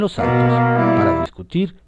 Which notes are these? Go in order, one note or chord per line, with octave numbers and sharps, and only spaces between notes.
B2 A#3
A#3
G3 E4